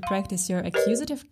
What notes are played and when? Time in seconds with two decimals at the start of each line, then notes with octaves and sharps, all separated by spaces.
0.03 F5 C6
0.74 G4 A#4 B4 C#5 D#5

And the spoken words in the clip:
practice your accusative